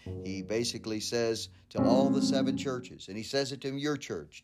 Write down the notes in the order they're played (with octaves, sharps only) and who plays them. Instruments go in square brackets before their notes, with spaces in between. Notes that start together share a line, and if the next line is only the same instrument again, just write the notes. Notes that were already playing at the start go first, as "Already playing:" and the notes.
[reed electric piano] F#2
F#2 B2 F3 G#3 C4 C#4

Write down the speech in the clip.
he basically says to all the seven churches, and he says it to your church,